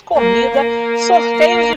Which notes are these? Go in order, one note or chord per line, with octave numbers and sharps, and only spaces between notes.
A#3
A#3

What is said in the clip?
comida, sorteio de